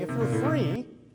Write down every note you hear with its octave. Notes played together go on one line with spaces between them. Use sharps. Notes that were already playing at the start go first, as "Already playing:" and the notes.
Already playing: D#3
C3
A#2
A2
C3